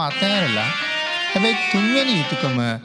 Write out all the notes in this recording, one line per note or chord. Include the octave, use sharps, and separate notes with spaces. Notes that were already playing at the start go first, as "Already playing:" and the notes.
C4
C#4
D4
D#4
F4
G4
F#4
E4
D4
C4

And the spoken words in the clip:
අතෑරලා හැබැයි තුන්වෙනි යුතුකම